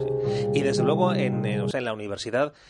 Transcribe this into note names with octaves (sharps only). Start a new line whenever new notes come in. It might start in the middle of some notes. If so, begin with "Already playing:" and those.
Already playing: C#2 C3 C#4 D#4 G4
A#2 G3 A#3 F4 G#4
C3 D#3 G3 C4 F4
A#2 G#3 D#4